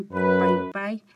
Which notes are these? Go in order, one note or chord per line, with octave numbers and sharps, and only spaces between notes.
F#2 B4